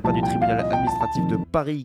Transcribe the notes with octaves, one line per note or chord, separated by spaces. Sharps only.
C2 A#2 F3 A5
G5
F5
D#5
G5
A5
A5
F1 F2 D#3